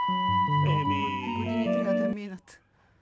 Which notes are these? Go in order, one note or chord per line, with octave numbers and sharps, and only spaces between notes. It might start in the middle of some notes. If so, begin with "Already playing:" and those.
Already playing: B5
F#3
G2
D3
G2
G2
G2
A5
A#3 A#5
A#3 E5
F#3 D5
A#3 D5